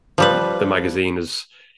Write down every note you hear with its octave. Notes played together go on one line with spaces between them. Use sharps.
F3 G3 B4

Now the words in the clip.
the magazine is